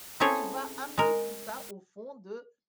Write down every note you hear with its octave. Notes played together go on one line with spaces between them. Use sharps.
C4 C#4 E4 G#4 A4 C#5
G#3 A#4